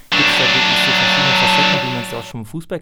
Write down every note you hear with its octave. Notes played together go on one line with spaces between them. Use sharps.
F#3 D4